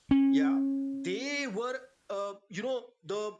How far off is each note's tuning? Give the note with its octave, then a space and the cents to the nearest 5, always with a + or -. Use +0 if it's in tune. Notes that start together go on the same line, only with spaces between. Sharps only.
C#4 -25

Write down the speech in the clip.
yeah they were uh, you know the